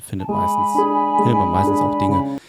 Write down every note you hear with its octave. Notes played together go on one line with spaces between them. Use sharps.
A5
G#3 G#5 B5
D4 G#4
G#3
D4 G#4
C#3 B5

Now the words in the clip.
findet meistens findet man meistens auch Dinge,